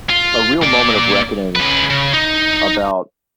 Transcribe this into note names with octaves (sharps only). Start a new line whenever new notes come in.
F4
A#3 D5
C#3 B4
C#3
D#4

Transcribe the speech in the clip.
a real moment of reckoning about